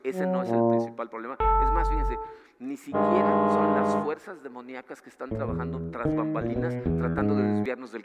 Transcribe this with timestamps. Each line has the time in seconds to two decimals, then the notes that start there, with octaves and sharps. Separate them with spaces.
0.14 F#3
0.46 A#2
1.40 F#1 A4
2.93 G2 D#3 G#3
5.31 A2
5.48 E2
6.05 D#3
6.41 A#2
6.56 B2
6.86 E2
7.18 G#2